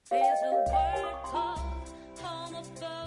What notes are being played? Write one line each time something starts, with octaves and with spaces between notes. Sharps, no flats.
G4 A#4 C#5 F5
G5
D#5
D#5
G4 A#4 C#5 F5
G5
G4 A#4 C#5 G#5
D#6
C#6
C6
F4 C5 A#5